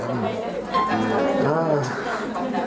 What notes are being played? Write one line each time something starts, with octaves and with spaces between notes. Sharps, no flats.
C6
A2
C#4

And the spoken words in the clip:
Hmm. Ah.